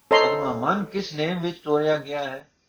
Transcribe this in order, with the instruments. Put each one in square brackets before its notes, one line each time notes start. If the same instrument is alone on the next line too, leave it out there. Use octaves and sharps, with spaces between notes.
[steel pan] A4 C5 C#5 D#5 A#5 C6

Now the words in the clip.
ਪਦਮਾ, ਮਨ ਕਿਸ ਨੇਮ ਵਿੱਚ ਟੋਰਿਆ ਗਿਆ ਹੈ,